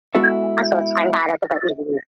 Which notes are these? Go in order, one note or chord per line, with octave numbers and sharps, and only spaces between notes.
G#3 B3 E4 F#4 A4 E5